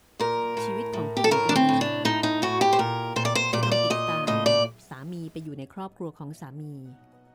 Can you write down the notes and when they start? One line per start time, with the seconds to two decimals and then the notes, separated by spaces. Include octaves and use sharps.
0.20 A#2 A#4
0.57 A2
0.93 A2
1.17 G4
1.24 A4
1.31 A2 A#4
1.49 D4
1.56 C4
1.69 A2
1.81 D4
2.05 A2 D#4
2.23 D#4
2.42 A2 F#4
2.61 G4
2.73 C5
2.79 A#2 A#4
3.16 A#2 C5
3.25 D5
3.35 C5
3.53 A#2 D5
3.63 C5
3.71 D5
3.90 A#2 D#5
4.27 A2 D#5
4.46 D5